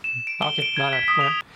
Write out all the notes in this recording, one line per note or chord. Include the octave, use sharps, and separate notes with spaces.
E7
D7
G7
D7
G#6
B6
D#6
F7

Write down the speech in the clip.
Okej, nej, nej,